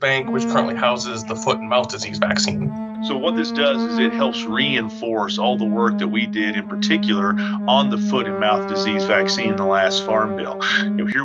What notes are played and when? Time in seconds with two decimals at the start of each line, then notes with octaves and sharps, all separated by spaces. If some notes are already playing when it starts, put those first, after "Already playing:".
0.22 A#3
0.84 A3
2.06 G#3
2.68 A3
2.99 A3
3.29 A#3
4.53 A3
5.14 G#3
6.37 A3
6.68 G#3
7.60 G#3
8.21 G3
9.44 G3
10.67 G#3